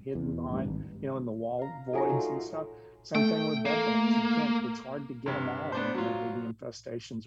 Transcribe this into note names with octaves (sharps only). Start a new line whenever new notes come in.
E2
A1 G2
G#1
F5 A#5
F3 F#3 D#4 A4 G#5 A#6
G#3 A3 F5
A3 G5
A#3
G2 C3
B3 D4 C5
F#3 F4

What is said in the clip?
hidden behind you know in the wall voids and stuff. Same thing with bed bugs. You can't it's hard to get them all whenever the infestations